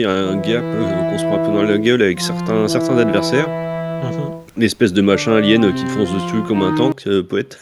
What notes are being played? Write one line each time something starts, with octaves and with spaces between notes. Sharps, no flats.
E3 E4
F3 F4
E3 E4
D3 D4
C3 C4
F3 F4
D#3 D#4